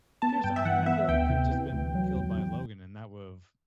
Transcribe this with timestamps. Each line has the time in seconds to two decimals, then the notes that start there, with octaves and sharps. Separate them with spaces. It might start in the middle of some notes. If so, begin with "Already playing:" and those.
0.22 B3 A5
0.44 G2 G5
0.56 E5
0.65 E3 F#5
0.86 B3 E5
1.08 D2 G5
1.29 C3
1.51 E3
1.73 D2
1.95 F#3
2.16 E2
2.37 E2